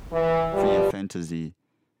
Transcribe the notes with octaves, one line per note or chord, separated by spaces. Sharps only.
E3
B2 F3 G3